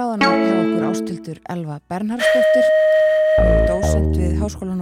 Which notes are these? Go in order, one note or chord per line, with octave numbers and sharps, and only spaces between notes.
A3 C#4 E4 C#7
D#5
A1
D#2